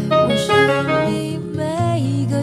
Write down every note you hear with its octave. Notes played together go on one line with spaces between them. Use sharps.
F2 D#3 G#3 D#5
C#5
G#4
C#4
D#2 D#3 G#3 D#4